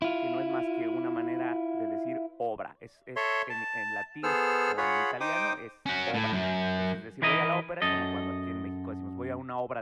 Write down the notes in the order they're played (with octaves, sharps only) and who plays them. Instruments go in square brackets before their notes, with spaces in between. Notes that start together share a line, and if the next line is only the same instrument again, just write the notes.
[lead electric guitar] E4 F4
[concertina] A4 C#5 E5 C6
A5
B3 G#4 A4 C5 E6 F6
F4 G#4 C#5 F#5 B5
D#4 C5 G5 D6 D#6
[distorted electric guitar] C#4 F#4
A2
F#2
[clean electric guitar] E3 E4 A#4 D#5
F#2 A4 D#5